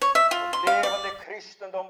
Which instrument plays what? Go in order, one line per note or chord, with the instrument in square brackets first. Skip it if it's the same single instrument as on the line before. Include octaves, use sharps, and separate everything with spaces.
[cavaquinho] C#5
E5
F4
C6
F5
D5